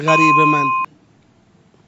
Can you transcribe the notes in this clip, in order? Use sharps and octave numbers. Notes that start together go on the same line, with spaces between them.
C6 D#7